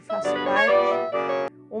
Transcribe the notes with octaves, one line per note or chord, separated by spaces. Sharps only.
E5
G2 D3 F#3 B3 D5
B4
C#5
C#5
A#2 G3 B3 D5
E5
C#3 F#3 A#3 D5
C#5